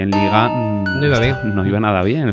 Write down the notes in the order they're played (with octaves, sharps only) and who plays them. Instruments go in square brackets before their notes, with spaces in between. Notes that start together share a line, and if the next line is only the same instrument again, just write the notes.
[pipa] D#4 [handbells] A5
[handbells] F#6
[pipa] G3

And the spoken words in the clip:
en Liga mm, no iba, bien. No iba nada bien.